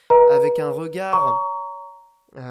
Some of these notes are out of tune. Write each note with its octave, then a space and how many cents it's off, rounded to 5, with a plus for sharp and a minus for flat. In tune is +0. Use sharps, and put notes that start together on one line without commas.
B4 -30 D#5 +35 A#5 +15
C#5 +20 A#5 +0 C#6 +25